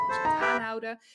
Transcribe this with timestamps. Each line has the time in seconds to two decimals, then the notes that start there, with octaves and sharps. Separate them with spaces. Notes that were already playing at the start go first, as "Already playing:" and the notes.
Already playing: B5
0.09 A4 C5
0.25 D#4 A#5
0.41 G4 B4 E5 G5